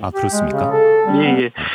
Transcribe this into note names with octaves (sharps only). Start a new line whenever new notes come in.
G4
G#3
C#3
A4
G3
B3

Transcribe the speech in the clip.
아 그렇습니까? 예, 예.